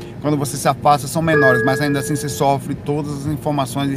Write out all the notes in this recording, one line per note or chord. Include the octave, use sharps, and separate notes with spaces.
A4 G#6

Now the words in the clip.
Quando você se afasta, são menores, mas ainda assim você sofre todas as informações e